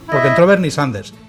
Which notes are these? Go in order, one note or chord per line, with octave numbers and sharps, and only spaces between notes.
E4 D#5 E5